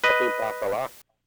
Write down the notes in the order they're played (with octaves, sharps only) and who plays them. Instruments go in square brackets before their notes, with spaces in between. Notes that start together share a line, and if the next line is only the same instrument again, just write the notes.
[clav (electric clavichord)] B4 D#5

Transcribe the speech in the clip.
só quem passa lá,